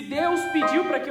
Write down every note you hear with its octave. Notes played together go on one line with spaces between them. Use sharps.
G5
D#5 C6